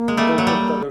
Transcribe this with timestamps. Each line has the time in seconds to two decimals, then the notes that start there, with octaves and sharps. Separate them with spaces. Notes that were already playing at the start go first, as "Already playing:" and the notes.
Already playing: A#3
0.08 G#3
0.17 G3 A3
0.38 F#3
0.47 G3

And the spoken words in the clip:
Então o computador